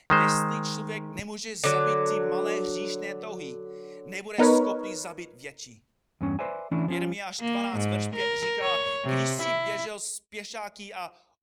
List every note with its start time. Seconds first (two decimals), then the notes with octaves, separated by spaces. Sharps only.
0.10 D#3 G#3 C5
1.64 D3 F#3
4.38 B3 D#4 A#4 B4 C#5
6.21 E2 G2 C#4
6.39 B4 C5 D5 E5 G#5
6.71 E3 A3 C#4 D4 E4
6.88 F3 C#4 F4
7.41 A#3
7.77 G#2
8.16 A#4
8.62 C#5
9.05 C3
9.42 E4